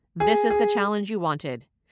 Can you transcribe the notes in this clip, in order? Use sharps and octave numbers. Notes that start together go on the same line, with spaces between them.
G#4
G#4